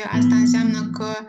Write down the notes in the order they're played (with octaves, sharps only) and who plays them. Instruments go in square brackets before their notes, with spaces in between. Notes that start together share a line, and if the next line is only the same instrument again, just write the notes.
[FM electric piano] A2 E3 F3 B3